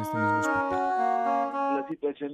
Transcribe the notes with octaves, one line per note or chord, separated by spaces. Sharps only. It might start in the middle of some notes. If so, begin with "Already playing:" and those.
Already playing: D#4
A#4
C#4
F#4
A#3
C#4
C#4